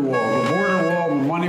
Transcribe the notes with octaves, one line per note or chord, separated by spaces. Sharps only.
C#5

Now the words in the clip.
wall. The border wall, the money